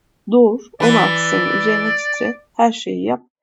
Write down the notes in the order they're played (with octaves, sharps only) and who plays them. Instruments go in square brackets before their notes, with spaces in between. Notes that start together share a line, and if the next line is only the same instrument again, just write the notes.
[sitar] E3 B4 [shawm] D5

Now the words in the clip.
Doğur, 16 sene üzerine titre, her şeyi yap,